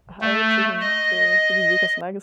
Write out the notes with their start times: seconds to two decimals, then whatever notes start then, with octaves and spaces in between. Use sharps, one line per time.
0.21 A3
0.81 D#5